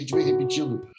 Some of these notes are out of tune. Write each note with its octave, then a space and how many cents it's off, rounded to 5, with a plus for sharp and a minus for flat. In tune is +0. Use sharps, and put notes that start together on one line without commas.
F#4 +5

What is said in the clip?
a gente vem repetindo